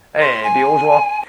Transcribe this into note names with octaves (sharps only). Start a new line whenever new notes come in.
C6
G#5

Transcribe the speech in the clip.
哎，比如说，